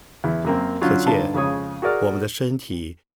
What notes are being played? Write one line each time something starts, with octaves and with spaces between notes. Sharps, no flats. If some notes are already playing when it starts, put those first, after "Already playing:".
E2 E4
F#2 A#3 C4
D3 F#3 C#4 F4
G2 D3 D#4 A5
F2 C#3 G#3 G#4 C#5 D#6
F#4 G#4 A#4 D5 F6